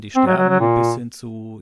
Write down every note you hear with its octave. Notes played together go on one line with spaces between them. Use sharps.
C4
F#3
F#3
F#3
A#2